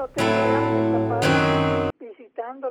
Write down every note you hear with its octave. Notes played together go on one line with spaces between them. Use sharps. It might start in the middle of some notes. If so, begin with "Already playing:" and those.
A2 F#3 C4 E4 A4
A2
F#2 D#3 F#3 C4 F#4